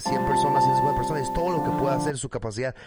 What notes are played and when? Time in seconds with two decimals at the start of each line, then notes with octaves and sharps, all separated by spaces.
0.05 C3 G3 C4 F4 A5
0.31 A5
0.56 A5
1.57 D3 F3 D4 F4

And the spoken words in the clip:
100 personas, 150 personas, es todo lo que puede hacer su capacidad.